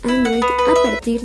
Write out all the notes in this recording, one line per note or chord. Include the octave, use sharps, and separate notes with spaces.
E4
F#5
B3
B4
E5